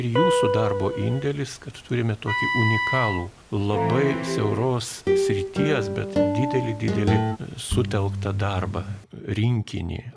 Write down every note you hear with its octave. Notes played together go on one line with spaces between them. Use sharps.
B4
B5
E3 C4 A4 F5 A#5
G4
G4
G3
D4
G#3
A2
G2